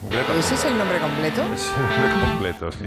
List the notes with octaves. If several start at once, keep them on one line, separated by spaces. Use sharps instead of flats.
A3 C4 G#4 A#4 B4
G4
A3